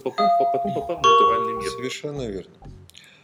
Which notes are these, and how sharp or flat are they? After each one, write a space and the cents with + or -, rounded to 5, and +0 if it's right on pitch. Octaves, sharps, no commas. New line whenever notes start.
F5 -20 D#6 -10
G4 +0 A#4 +0 C#6 +15